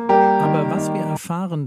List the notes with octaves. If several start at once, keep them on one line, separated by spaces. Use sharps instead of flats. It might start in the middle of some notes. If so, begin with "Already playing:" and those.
Already playing: A#3
G3 G4 A#4
D#3
D#3